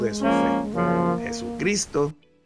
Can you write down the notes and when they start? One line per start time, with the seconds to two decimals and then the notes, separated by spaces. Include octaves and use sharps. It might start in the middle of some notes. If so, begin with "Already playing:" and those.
Already playing: G#3
0.21 F3 A#3 C#4
0.62 G#3
0.72 F#2 C#3 F3 A#3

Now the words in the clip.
de su fe. Jesucristo